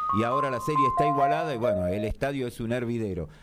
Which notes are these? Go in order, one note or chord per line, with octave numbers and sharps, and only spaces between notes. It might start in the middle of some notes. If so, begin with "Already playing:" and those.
Already playing: D#6
C#6
C6
C6
F5
F5
D#5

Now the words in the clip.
y ahora la serie está igualada y bueno, el estadio es un hervidero.